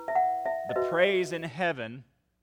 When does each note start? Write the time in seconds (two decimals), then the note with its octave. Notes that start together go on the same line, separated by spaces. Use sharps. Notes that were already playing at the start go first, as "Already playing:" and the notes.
Already playing: E4 B4
0.08 E5
0.15 F#5
0.46 E5
0.69 D#5
0.76 F#4 B4 E5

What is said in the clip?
the praise in heaven